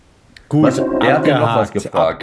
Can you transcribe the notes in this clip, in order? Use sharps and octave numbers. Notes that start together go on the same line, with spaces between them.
C4 C#4 D#4 E4 F#4 C5